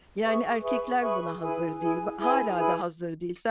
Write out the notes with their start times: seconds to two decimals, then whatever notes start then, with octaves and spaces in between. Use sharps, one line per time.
0.22 G#4 B4 E5 C#6
0.62 G#4 B4 E5 C#6
1.01 G#4 B4 E5 C#6
1.40 E4 G#4 B4 G#5
1.79 E4 G#4 B4 G#5
2.18 E4 G#4 B4 G#5
2.57 E4 G#4 B4 G#5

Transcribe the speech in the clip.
Yani erkekler buna hazır değil. Hala da hazır değil.